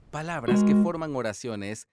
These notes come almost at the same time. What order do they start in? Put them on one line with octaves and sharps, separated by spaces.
F#4 G#3 A#4